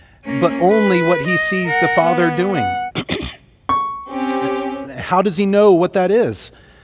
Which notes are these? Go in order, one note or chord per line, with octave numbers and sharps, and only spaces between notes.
A#3 C#4
B4
D#5
A#4 F#5
B3
F#5
C#6
C4 C#4 G4